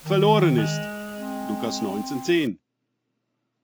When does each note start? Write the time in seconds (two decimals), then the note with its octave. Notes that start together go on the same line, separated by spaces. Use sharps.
0.05 D#3
0.58 G#3
1.17 C4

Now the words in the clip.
verloren ist. Lukas 19,10.